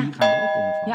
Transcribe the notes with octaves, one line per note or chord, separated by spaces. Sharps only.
D#5 G5 B5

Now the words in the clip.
die gaan er ook onder vallen.